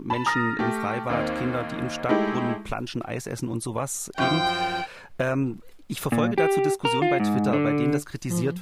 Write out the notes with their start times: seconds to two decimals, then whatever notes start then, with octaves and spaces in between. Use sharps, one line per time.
0.10 A5 B5
0.26 A#5 D#6 F6 A6 A#6
0.59 A3 G4
1.10 D#2 A#3 C4 D#4
2.09 G#3 A3 D#4 E4 G4
4.18 F#2 F3 G5
6.12 A#2
6.38 G4
6.85 A#4
7.02 F4
7.20 G#2
7.53 D3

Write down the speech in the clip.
Menschen im Freibad, Kinder, die im Stadtbrunnen planschen, Eis essen und sowas eben. Ähm, ich verfolge dazu Diskussionen bei Twitter, bei denen das kritisiert mhm.